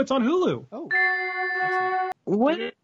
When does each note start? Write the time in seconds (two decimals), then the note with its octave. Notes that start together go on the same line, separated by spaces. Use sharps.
0.91 F#4 A6 C7
1.53 F#4